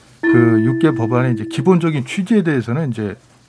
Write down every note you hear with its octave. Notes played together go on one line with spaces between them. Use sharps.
E4 A6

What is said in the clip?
그 6개 법안의 이제 기본적인 취지에 대해서는 이제